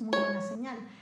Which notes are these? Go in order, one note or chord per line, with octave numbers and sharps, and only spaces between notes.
C#5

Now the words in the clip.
muy buena señal.